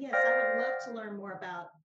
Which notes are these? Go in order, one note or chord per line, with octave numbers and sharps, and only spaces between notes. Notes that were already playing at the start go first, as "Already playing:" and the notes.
C5 D5 F5 G5 F6 A#6